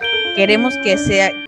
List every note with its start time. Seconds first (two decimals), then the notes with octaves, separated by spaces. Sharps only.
0.01 A#4 G6 D7 G7
0.13 A4
0.25 F4
0.36 E4
0.48 C#4
0.71 C#4
0.94 D4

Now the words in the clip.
Queremos que sea,